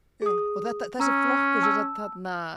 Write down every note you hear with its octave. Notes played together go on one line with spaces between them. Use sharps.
G#4 D#6
C#4 A#5 E6
A5 E6